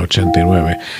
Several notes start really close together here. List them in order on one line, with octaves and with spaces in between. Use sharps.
E4 G5 F5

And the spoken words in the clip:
89.